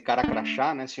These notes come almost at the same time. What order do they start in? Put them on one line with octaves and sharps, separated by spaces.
D4 A#3 A3